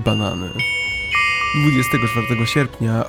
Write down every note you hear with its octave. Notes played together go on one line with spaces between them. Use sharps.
F7
C#7 G7
D6 A#6 C7 D#7 F#7
D6